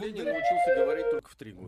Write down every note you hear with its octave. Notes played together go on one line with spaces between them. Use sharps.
D5
E5
F5
F5
C5
A#4
A#4
A#4